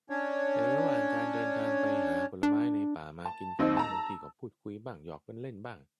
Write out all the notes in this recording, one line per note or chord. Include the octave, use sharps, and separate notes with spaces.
C#4 D4 C#5
D4
A5
D#2 C4 D#5 E6
A5 A#5